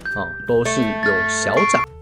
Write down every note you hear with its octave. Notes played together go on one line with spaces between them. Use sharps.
G6
A3
F6 A6
C#6 C7 D7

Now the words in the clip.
哦，都是有小涨